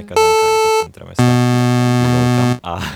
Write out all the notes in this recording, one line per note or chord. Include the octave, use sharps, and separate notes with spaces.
A4
B2